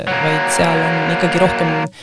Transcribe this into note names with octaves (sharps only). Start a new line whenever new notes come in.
F#3 A#3